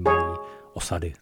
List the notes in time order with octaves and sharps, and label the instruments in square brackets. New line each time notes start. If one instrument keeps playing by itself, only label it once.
[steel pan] G#4 C#5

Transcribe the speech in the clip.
malý osady.